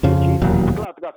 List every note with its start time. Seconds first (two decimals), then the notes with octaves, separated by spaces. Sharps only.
0.03 F2 C#3 F3
0.41 E1 D#2 A#2 F#3